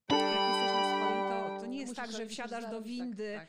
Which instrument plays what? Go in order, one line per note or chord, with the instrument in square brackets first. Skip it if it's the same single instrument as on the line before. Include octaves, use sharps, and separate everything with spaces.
[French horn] G3 [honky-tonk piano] D4 A4 [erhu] G5 [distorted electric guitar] B5